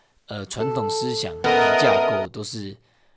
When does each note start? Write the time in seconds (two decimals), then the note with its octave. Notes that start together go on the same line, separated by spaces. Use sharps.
0.60 A4
1.44 B3 C#4 A4 A#4 D#5 E5 D#6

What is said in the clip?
呃传统思想以及架构，都是